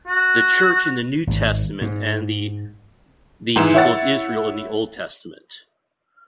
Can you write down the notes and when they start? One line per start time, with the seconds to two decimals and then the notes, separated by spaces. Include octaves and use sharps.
0.07 F#4
1.27 G#1
1.81 G#2
3.56 G#2 E3 E7
3.74 E4 C#5 F#5 A6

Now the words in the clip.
the church in the New Testament and the the people of Israel in the Old Testament?